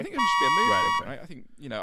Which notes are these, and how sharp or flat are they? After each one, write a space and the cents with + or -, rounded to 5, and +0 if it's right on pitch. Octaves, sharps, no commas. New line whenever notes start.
A#5 +45 C#6 +30